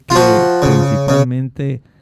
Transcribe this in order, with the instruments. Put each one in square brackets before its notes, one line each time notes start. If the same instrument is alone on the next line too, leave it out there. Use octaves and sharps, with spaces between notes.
[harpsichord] F4
F3 F#4
C#3
C#3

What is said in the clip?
que principalmente